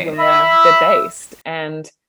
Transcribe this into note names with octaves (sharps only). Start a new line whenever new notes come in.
E5 B5 E6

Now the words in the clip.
is where they're based. And